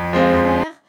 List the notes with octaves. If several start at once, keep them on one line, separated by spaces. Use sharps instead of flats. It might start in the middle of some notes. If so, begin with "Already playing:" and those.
Already playing: F2
F3 G#3 C4 F4
F2